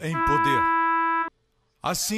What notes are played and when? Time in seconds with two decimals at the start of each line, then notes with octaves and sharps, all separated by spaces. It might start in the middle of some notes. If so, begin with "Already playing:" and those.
0.13 E4